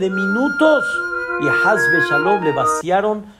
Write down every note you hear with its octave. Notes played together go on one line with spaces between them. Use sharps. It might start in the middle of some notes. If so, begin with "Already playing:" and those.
Already playing: B4
G#4 F6
D4
D4
B4
B4
F4
B4
F4
A#4 F6
F4
F#6
A#4 G#6
F4
A#4 F6
D#4 G#5
A#4 A#5
D#4 D#6